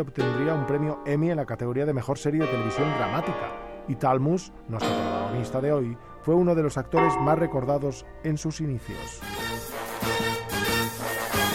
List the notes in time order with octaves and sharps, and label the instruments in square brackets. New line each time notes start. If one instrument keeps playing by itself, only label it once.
[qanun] D4 F#4 G#4 A#4
[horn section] C4 F#4 G4 D#5
A#2 F#3 A#3 D#4 G#4
G#3 C#4 D4 F4 D5
[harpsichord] A#1 D#3 D4 F4 D#5
[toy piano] E4 G4 F#5 A#5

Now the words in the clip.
obtendría un premio Emmy en la categoría de Mejor Serie de Televisión Dramática, y Talmus, nuestro protagonista de hoy, fue uno de los actores más recordados en sus inicios.